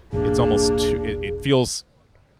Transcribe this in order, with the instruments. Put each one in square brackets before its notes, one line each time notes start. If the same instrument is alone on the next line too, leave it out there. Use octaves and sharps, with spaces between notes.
[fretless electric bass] E1 A1 [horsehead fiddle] A#3 D4 [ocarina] G#4